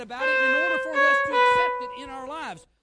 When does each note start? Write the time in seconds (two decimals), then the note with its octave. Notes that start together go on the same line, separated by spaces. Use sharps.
0.20 C5
0.94 C#5
1.32 B4